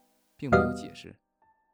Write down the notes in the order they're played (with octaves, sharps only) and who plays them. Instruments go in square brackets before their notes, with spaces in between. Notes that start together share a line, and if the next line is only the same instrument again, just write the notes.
[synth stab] E2 B2 G3 B3 D#5 F5